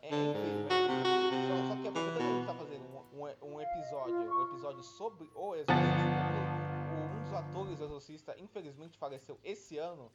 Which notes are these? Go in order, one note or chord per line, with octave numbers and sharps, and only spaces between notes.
D3
G#2
F#4
C3
F#4
C3
E3
B2
F4
F5
D#5
F4
C#6
G1 F3 B3 F#5 A5 A6